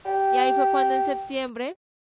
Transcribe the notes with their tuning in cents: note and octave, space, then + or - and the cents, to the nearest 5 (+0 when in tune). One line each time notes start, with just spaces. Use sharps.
G4 -10